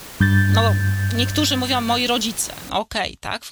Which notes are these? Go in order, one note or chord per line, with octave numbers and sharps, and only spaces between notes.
G2 G6 A6